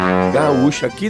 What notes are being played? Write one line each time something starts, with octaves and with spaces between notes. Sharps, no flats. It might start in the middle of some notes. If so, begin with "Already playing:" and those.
Already playing: F#2
F#2